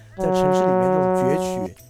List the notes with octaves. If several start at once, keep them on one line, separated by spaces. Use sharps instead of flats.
F#3